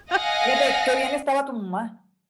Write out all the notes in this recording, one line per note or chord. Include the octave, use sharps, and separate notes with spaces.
D#5 F5 F#5 G#5 A#6